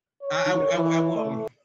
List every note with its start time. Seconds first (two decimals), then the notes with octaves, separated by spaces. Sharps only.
0.22 C#5
0.74 E3
1.15 A3